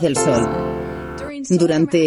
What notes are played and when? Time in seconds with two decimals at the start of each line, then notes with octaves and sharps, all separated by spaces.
0.15 C3 F4 A4
0.34 D2
0.52 F3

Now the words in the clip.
del Sol. Durante